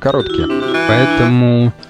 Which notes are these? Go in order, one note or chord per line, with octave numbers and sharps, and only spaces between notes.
G4
F#4
E4
D4
C3 C4
C3 F#4
E4
E3
D4
D4
E4